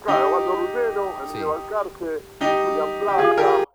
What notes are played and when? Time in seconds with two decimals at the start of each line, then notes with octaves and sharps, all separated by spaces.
0.08 D#4 G4
2.41 D#4 G4
3.08 G4
3.18 F4 G#4
3.38 G4 A#4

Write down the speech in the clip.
claro, Osvaldo Ruggero, Emilio Sí. Balcarce, Julián Plaza,